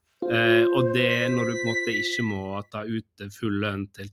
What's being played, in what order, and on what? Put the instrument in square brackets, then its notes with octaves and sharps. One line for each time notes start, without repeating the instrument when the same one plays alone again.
[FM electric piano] F4 [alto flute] C5
[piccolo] B6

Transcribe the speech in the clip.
Eh, og det når du på en måte ikke må ta ut full lønn til